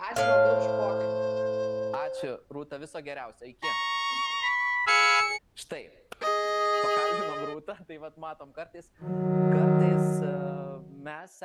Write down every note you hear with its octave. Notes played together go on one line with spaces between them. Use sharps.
A2 F5
C5
A#5 C#6
B5
G#4 F5 G#5 B5 E6 C#7
G#4 D#5
D#3 F#3